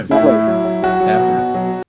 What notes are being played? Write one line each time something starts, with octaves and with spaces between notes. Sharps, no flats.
A2 E4
A2
F#3
F#3
F#3 F#4
F#3
B2
B2
F#3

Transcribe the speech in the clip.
It's not late. Afternoon.